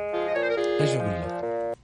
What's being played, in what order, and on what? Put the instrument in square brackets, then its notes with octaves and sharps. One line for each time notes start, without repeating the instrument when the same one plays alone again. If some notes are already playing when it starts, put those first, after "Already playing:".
Already playing: [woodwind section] G#3
F3 F4 G#4
D#5
A#2 C#5
C5
A#4
A#2 F4 G#4
G#3
F3
A#2
A#2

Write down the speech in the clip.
إيش أقول لك؟